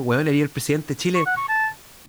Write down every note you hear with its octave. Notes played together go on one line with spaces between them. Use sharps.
C#6
F#5
C#6
A5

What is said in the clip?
Weón, le el presidente de Chile.